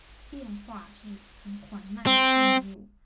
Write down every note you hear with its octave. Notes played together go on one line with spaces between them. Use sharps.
C4